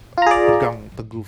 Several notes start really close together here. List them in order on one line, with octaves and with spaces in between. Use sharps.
F4 A#5 G#4 D5